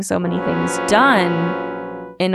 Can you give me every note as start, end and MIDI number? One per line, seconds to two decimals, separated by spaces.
0.23 2.13 34
0.23 2.13 53
0.23 2.13 54
0.23 2.13 61
0.23 2.13 65
0.23 2.13 71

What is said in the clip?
so many things done in